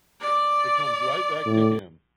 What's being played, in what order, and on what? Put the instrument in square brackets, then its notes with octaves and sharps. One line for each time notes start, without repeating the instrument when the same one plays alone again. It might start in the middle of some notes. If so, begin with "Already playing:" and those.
[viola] D5
[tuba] A2